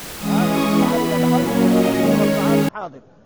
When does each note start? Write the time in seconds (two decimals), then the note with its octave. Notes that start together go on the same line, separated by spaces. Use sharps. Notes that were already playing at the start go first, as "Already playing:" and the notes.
0.18 E3 G#3 C#4 D#6
0.48 C#6
0.77 E3 B3 B5
1.36 A#2 F#3 A#3 C#4
1.66 D#5
1.95 D#3 G#3 C#4 C#5